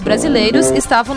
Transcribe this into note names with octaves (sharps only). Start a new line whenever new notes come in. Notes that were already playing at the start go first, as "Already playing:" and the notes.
A#1
E2
C3